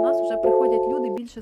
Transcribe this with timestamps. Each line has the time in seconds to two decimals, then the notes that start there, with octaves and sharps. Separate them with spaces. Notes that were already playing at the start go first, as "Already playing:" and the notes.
Already playing: F4 A4 C#5 E5 G#5
0.44 F#4 A4 C5 F5 A5